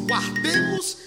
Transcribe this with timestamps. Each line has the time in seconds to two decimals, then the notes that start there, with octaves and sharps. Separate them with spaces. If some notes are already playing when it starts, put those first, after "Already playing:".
Already playing: A#2 G3 D4
0.09 A#6
0.36 A#6
0.54 C3 F3 G#3 D#4 G#6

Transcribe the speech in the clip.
guardemos